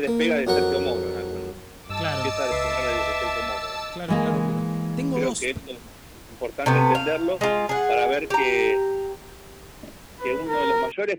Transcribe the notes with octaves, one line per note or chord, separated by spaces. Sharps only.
A#3
F2 F#3 A#4 F#5
G2 D#5 A5 D6 E6
C#2 B4 E5 C7
E3 G#3 A#3
C3 A3 B3
F5
G#3 F4
G#4 F#5
G4 A#5
B4
A#4